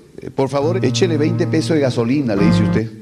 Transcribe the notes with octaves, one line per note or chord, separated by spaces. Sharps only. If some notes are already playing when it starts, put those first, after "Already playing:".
A#2
G#1 F3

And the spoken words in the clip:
eh, por favor, échele 20 pesos de gasolina, le dice usted.